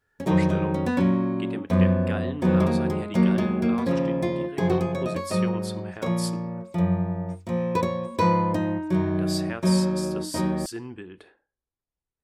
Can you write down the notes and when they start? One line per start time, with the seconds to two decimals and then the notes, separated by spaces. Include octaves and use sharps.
0.20 C#4
0.26 F2 D#3 F#3 D#4
0.50 D#4
0.74 C#4
0.86 B3
0.97 A#2 F#3 C#4
1.70 F#2 F3 B3
2.42 F2 D#3 F#3 B3
2.60 G#3
2.67 A#3
2.90 G#3
3.14 D#2 D#3 F#3 A#3
3.38 G#3
3.62 A#3
3.78 B3
3.86 D#2 C#3 F3 C#4
4.22 F4
4.58 F#2 C#3 F3 G#4
4.70 F#4
4.81 G#4
4.95 C#5
5.06 D#5
5.16 C#5
5.30 G#2 F#3 D#5
6.02 A#2 F3 C#5
6.74 F#2 F3
7.47 A#2 F3
7.75 B4
7.83 C#5
8.18 G#2 F3 B4
8.54 D#4
8.90 F#2 D#3 F#3
9.63 D#2 D#3 F#3 D#4
10.34 D#2 D#3 F#3 D#4